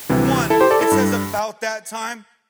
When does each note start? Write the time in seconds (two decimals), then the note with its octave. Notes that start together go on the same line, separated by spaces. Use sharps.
0.09 D2 C3 E3 G3
0.50 E4 A4
0.60 G4 C5
0.71 A4 D5
0.81 E4 A4
0.92 G2 G3